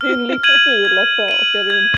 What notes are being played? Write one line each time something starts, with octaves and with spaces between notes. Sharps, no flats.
F6
G#6 D#7 F#7
G#6
D#7 F#7
G#6